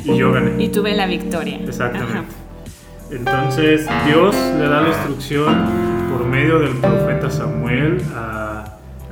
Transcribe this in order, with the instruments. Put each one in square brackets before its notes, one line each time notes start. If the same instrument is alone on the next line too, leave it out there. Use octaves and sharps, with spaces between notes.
[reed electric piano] F#3 A3 D4 A#4
[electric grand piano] G4 C#5 G5 G6
E2 A#3 F5 G#5
C4 F4 E5
G1 G#2 E5 D#6
[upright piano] F2 A2 F7 [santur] C4 F4 F#5
[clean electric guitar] D2 D#3 D5 [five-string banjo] G3 [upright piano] G5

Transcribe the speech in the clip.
Y yo gané. Y tuve la victoria. Exactamente. Entonces Dios le da la instrucción por medio del profeta Samuel a,